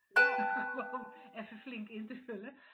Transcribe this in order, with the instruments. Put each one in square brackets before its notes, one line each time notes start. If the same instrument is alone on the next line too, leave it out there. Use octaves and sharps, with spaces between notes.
[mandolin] B4 G5 A5 F#6